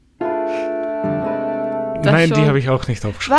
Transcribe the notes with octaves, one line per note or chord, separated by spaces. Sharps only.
A3 D4 F4 G#4 B4
F2 D3 G3
C3 G#3 B4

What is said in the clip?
Das Nein, die schon. habe ich auch nicht aufgeschrieben.